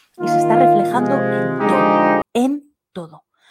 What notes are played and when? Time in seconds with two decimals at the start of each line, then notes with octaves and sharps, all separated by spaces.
0.20 D#3 A#3 F4
0.91 C3 F3 G#3
1.61 D3 F3 G#3 D#4 G4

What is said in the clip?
y se está reflejando en todo, en todo.